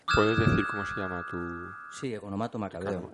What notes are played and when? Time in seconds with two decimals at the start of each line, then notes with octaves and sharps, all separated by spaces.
0.08 D6 D#6 F6 F#6 G#6 E7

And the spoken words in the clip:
¿Puedes decir cómo se llama tu...? Sí, Economato Macabeo.